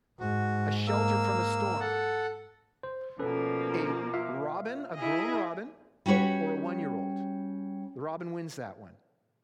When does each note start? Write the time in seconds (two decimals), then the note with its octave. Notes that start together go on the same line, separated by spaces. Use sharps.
0.20 G#2 F#4
0.87 A#3 E6
1.80 A4 F#5
2.83 C5
3.19 B2 F3 A#3 C#4 A4 B4
4.14 F4 E5 F5
4.94 E4 G#4 D#5
6.06 G3 C#4 F#4 B4 C#5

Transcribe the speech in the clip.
A shelter from a storm? A robin, a grown robin, or a one year old? The robin wins that one.